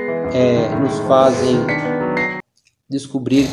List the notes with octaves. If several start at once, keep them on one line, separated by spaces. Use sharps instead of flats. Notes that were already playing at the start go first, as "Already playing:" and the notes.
Already playing: G#3 B3 A#6 C7
E3
F#2
G#3
D#3
A2
G#3
F3
B3
G#3
D#3
D4 B6 C#7
B3
F#3
A#6 C7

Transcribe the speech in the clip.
é, nos fazem descobrir